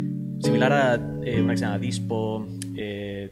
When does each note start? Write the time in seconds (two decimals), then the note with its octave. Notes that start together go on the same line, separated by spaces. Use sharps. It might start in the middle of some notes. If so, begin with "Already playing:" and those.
Already playing: C#3 F#3 A3 D4
0.44 D3 A3 D4 G#4 B4
1.34 A2 F#3 C#4